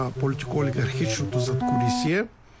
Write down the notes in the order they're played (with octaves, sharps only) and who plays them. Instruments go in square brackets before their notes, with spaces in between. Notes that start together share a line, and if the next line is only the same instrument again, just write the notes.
[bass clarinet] C3
D3
B2
A2
B2
C3
C3
A2
G2
B2
C3
B3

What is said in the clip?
политико-олигархичното задколисие.